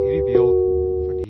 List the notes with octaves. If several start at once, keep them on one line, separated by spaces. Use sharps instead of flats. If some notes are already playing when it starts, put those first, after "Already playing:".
Already playing: G4 B4
F#4 A#4